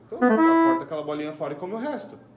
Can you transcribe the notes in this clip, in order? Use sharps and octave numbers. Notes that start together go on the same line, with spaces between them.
B3
A3
E4